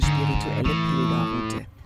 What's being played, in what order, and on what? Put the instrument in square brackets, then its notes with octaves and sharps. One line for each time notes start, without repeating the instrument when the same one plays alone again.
[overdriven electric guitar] G#2 [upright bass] D3
[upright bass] D3
[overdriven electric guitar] A2 [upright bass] E3